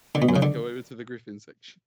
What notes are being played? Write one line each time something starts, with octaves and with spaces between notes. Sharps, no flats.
D3
B2
F#2
C#3
D3